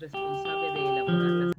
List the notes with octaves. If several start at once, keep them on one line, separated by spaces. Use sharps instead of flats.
G4
G4
G4
F3